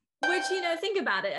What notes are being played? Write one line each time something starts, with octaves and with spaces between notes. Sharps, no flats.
G5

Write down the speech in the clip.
Which, you know, think about it.